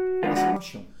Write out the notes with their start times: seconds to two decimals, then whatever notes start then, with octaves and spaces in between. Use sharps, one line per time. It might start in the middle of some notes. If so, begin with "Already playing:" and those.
Already playing: F#4
0.23 F3 G#3 B3 D4 F4
0.36 F#4